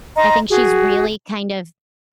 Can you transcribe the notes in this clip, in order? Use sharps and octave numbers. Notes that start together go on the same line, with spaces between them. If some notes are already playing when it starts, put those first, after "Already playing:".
D#5 A#5 C6
F#4 G#4